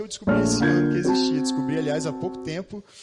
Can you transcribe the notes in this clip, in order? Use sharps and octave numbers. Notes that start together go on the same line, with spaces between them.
A#1 A3 C#5 D5 F6
D3 A#3 F4 G6 G#6
C4 F#4 A5